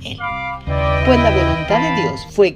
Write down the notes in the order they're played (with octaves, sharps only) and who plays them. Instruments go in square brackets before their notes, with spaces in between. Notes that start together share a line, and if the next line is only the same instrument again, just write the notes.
[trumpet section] F5 B5 D6
[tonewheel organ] D#2 C#3 [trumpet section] E4 D5 [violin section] B4 D#5 G5
[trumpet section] E4
[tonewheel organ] E3 [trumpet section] F5 A5 B5